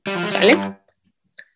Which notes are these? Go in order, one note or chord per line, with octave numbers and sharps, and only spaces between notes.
G3
F3
G#3
G3
G2